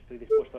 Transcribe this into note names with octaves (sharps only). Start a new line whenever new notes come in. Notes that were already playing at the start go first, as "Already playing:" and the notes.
A4